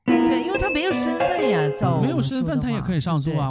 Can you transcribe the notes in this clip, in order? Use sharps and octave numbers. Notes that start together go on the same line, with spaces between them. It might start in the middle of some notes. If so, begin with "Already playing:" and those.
B3 E4 F4 A#4
C5
B3 D5
C5 C#5 F5 F#5 G#5
G#4 C5
C3